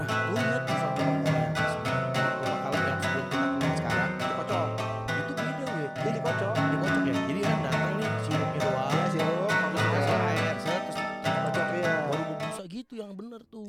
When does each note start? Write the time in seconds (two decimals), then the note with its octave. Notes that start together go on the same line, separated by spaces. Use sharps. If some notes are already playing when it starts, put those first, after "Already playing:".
Already playing: A2 E3 F#4
0.08 A3 C4 E4 B4 E5
0.36 C3 E3 B3 F#4
0.67 E3 G3 C4 E4 G4
0.96 F#2 D#3 G3
1.26 E2 D#3 G3
1.55 B2 A3 E4 G4 B4
1.85 C3 F#3 B3
2.14 F#3 A3 C4 D#4 F#4
2.43 B2 G3 C4
2.72 G2 E3 G3 C4 F#4
3.02 F#3 B3 E4 B4
3.31 F#2 F#3 C4 F#4
3.61 E2 D#3 F#3
3.90 F#3 B3 F#4 A4 C5
4.19 B2 F#3 C4 E4 G4
4.49 A2 F#3 C4 D#4
4.78 A3 D#4 G4 D#5
5.08 E3 B3 F#4 B4
5.37 D#3 G3 B3 E4
5.66 G3 D#4 F#4
5.96 C3 D#3 G3
6.25 A2 E3 A3 D#4 F#4
6.55 F#2 D#3 A3 C4 F#4
6.83 F#2 E3 B3 F#4
7.13 A3 D#4 A4 D#5
7.43 E2 D#3 F#3 A3 E4
7.72 D#3 F#3 A3 D#4 F#4
8.01 A2 F#3 B3
8.31 E2 D#3 F#3 C4
8.60 B2 G3 D#4
8.90 D#3 G3 C4
9.19 E3 A3 D#4
9.49 F#3 A3 D#4 F#4 B4
9.77 A2 F#3 B3 F#4 B4
10.07 A2 F#3 A3
10.36 G3 B3 E4 G4
10.66 G3 D#4 A4 D#5
10.95 G3 D#4 A4
11.24 C3 E3 G3 C4 D#4
11.54 B2 G3 D#4 F#4
11.83 E3 A3 E4 B4
12.12 G3 D#4 A4
12.40 A3 E4 D#5